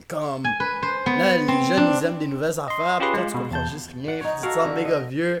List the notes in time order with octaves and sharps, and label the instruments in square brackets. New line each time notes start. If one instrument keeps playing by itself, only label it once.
[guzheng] G#5
B4
C5
B3
C4
D4
[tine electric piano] D#5 C6
C#4 F4 G4 G#4 B4 C6
G#3 F4
B2
E2 A5 G6
[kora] D5 F#5
D#4 C#5
F#4 A4 A#4 F5
D3
D#5